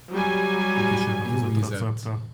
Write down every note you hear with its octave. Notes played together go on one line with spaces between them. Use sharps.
F#3 G3 G#5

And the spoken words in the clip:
jó Kikísérletezett ízett, recepttel.